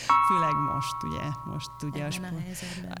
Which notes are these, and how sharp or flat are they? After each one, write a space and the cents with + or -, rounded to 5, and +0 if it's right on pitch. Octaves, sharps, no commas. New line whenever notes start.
A#5 +45 C#6 +0 E6 +5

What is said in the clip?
főleg most, ugye, most ugye Ebben a, sport,